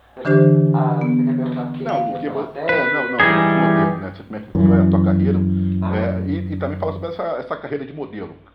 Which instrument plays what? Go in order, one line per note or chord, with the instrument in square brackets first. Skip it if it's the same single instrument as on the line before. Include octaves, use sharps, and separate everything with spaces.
[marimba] D3 E3 D4 G4 C5
B3
F5
[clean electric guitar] B4
E3 G3 D#4 G#4
[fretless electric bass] F#2 E3